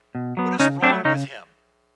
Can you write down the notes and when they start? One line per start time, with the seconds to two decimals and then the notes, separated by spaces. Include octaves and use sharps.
0.15 B2
0.37 F#3 B3
0.59 C#3 C#4 D#4
0.82 F#3 A3 C4 D4
1.05 C#3 C#4 D#4